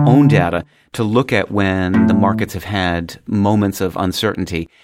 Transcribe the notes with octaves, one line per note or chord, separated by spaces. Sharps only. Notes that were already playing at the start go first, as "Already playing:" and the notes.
Already playing: D3
A2